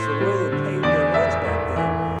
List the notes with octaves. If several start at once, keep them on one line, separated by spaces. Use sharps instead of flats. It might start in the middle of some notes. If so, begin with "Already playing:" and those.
Already playing: A2 C5
G3
D3
E2 D5
F1 E5
E1
E3